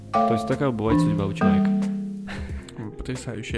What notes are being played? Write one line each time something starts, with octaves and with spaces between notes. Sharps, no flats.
A3 A4 C#5 F5 G5 D6
E3 D4
G3 A#3 A4